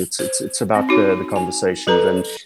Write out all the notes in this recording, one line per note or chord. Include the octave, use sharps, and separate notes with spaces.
C5
C4
D#4 F#4 C#5
G#5
F#3 A4 B4 A#5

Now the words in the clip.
It's it's it's about the the conversations, and